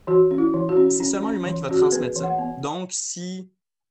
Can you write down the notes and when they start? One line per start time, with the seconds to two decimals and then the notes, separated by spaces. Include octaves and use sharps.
0.07 E3 F#4
0.31 C#4
0.38 E4
0.54 E3
0.69 F#4
0.77 C#4
1.00 C#4
1.23 C#4
1.46 E3
1.69 C#4 F#4
1.81 G#4
1.92 B3 B4
2.16 E3
2.23 F#5
2.38 B3